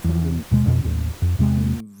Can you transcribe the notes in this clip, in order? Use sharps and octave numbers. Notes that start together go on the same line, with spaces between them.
E2
D#2 B2 G#3
F2 B2
A1 D#2
F2
E2 C3 G#3